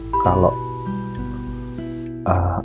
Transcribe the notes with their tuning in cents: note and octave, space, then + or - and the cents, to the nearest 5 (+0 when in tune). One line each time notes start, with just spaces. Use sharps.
G4 +0 B5 -10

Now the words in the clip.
kalau uh,